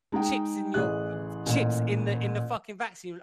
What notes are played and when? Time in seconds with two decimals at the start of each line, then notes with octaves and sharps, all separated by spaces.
0.12 G#3 D#4 G#4 G5
0.74 A1 E3 G#4 F#6
1.46 A1 A#2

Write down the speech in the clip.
chips in your chips in the in the fucking vaccine.